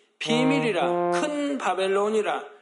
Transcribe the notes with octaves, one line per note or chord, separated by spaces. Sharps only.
D#3
F3